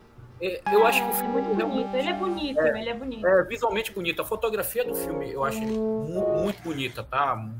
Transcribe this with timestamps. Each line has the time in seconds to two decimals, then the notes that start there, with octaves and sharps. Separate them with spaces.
0.66 G3 G#5
4.84 F3 C#4 G#4 A#4
5.43 A3
6.15 A2 G#3 F4 F#4 D#5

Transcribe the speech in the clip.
É, eu é, acho que o é filme é muito bonito. Ele é bonito, é, ele é bonito. É visualmente bonito. A fotografia do filme eu acho ele muito bonita, tá?